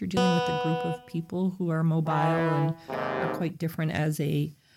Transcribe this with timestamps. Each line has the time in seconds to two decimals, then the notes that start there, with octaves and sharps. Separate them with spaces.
0.17 B3
2.07 E3
2.89 D#2 G#2 C3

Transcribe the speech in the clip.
You're dealing with a group of people who are mobile and are quite different as a